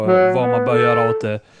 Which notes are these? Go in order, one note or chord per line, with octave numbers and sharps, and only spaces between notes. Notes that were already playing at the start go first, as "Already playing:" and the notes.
F#3
B3
A4